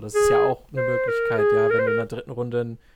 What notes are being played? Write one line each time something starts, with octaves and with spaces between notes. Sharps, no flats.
G#4
C5
A#4
G#4
A#4
C5
A#4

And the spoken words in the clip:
Das ist ja auch eine Möglichkeit, ja, wenn du in der dritten Runde einen